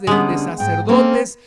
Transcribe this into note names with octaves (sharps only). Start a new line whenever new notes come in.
D3 G3 G#3 B3 C#4
G#2 G5
A#3 C4 C#4 A4